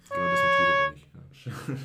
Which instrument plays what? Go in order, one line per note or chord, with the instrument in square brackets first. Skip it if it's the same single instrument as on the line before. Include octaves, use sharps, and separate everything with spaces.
[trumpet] C#5